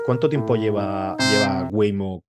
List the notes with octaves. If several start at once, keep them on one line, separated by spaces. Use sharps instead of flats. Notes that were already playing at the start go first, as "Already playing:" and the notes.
Already playing: A#4
A2
D#4
C3 C5